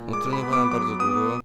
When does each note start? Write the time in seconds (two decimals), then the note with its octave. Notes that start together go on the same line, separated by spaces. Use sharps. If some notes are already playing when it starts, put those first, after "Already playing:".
Already playing: A#2
0.13 G#3 D6
0.33 B5
0.43 B3
0.53 D6
0.71 F#3 D6
0.99 B3 D#6